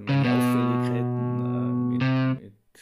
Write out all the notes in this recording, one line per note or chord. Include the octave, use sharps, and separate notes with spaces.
C#3
B2
C3